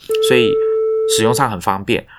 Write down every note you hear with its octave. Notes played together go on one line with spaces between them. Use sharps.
A4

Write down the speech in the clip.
所以使用上很方便。